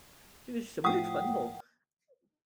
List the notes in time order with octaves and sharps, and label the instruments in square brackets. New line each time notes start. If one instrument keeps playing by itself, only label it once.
[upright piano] A2 F3 D#6 [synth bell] F#5 G5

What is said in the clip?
这个什么是传统？